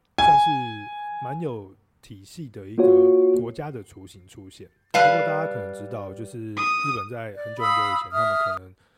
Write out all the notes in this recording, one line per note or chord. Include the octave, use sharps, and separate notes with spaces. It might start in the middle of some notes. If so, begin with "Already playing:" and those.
G#5
A#3 F4 F#4 C#5
G3 B4 F5 A5
D#6
D5
F5 B5 D#6 E6
E5 D#6 F6